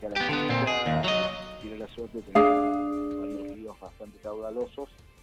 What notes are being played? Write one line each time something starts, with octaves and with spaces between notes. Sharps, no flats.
B3 G4
D3 B3
A#2 C4
G#4
D#2
F#3 D#5
D4 G#4 F5